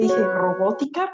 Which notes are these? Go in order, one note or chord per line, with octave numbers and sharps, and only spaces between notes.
F#4
C#5
B4